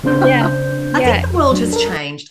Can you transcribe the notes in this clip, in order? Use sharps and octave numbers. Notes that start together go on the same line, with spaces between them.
C#3 B3 C4 D4 C5 G6
F2
F#3 D4
A4 A#4